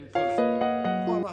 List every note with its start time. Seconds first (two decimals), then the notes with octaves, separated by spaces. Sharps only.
0.15 F4 C#5 F5
0.38 A#3 B4 D#5
0.61 A#3 D#5 F#5
0.84 F#3 D#5 F#5
1.07 F4